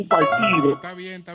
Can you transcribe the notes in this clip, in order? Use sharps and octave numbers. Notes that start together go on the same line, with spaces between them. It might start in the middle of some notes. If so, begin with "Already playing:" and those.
E5
C#5
F5
E5
C#6